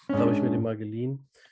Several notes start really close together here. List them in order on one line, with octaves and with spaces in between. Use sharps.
C#4 G#2 D4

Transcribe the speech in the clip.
Da habe ich mir den mal geliehen.